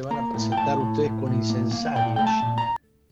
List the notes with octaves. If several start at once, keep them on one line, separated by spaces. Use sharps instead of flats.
A#3 A#5
A2
G5
A2 A5
A2
A2
A2
A#3
A#3
A#2 G5
A3 G5
A5
A#2
A#5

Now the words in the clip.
van a presentar ustedes con incensarios